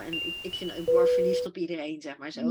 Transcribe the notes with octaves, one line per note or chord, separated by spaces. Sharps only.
F7
F#7
B4